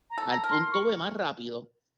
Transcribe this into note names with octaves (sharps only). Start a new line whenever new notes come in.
A#5
A4
A#5
A#4
C6
C#6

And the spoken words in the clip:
al punto B más rápido.